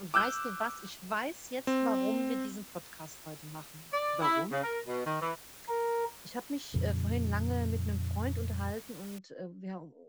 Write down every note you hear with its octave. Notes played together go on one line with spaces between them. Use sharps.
D6 E6 F#6 G6
C4
D5
E4
C#3
A#4
B2
D#3
E3
A#4
F2 A#2 C#3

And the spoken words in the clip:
Und weißt du was? Ich weiß jetzt, warum wir diesen Podcast heute machen. Warum? Ich habe mich äh, vorhin lange mit einem Freund unterhalten und äh, wir haben